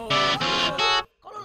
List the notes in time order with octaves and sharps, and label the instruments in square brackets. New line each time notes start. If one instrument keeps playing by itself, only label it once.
[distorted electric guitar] C#3 B3 [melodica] D5 E5
[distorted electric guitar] E2 F4 [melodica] C#4 C5
[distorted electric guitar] F#4 [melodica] G#4 A4 C#5